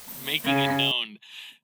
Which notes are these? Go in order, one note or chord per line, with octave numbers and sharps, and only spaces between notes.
C#3